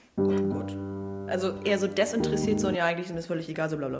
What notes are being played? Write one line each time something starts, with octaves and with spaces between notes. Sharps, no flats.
G2 G3
G2 G3
D#2 D#3
G#2